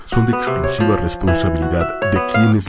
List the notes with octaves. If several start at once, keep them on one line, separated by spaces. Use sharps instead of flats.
F#4
B3
C3
C#5
F3
E3
F#4
E5
C#5
B3
F5